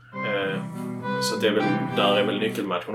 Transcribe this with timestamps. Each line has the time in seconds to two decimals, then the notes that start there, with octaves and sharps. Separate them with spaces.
0.12 C3 G3 C5
0.42 C3 E3 G3
0.71 B2 G3
1.01 C3 G3 B4
1.31 A2 G3
1.59 C3 E3 G3 G4
1.89 B2 G3 G4
2.19 B2 G3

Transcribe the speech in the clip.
Eh, så att det är väl, där är väl nyckelmatchen.